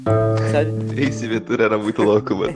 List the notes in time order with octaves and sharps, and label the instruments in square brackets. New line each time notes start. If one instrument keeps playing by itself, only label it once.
[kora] A2